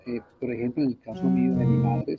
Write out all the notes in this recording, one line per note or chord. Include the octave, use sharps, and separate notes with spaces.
F#3
F1 A#3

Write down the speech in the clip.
eh, por ejemplo, en el caso mío de mi madre,